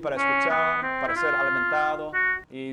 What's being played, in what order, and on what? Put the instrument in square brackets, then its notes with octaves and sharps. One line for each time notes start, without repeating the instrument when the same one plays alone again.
[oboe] C#4
B3
C4
E4
F4
F#4